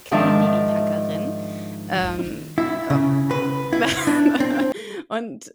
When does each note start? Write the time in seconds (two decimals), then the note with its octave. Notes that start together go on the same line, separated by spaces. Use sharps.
0.11 G#2 D#3 F3 D4 E5 A5
2.58 E4
2.90 C#3
3.31 B4
3.73 E4
4.07 D4
4.40 C4